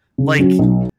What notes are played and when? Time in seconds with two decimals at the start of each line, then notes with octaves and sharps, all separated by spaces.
0.18 C#3
0.39 F#3 C#4 F#4
0.59 B1